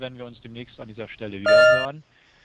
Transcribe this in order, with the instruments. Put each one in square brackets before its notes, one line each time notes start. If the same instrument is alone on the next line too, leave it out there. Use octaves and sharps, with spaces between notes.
[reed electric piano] D#5 A6 [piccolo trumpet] F6